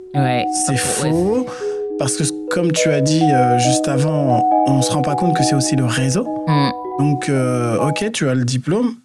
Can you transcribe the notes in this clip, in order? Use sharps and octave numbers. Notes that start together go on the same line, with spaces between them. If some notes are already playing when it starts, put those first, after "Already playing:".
Already playing: F#4
D#4 F#5
D#4
B4
D#4
B4
G#4
D#4
D#4
B4
B4 D#5
D#4
F#5
B4
D#4 D#5
B4
D#5
D#4
F#5
D#4 D#5 G#5
B4
F#5
F#4 G#5
F#5
D#4 D#5 G#5
D#4
B4
D#4 D#5 G#5
F#5 B5
B4
F#4
F#5
D#4
D#5
D#4
B4
D#5 G#5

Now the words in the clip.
Ouais, c'est faux. Parce que, comme tu as dit euh, juste avant, on se rend pas compte que c'est aussi le réseau. Mm. Donc, ok, tu as le diplôme.